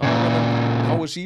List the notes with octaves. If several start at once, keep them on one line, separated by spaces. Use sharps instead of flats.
A#2 C#3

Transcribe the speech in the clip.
aga nefnd KSI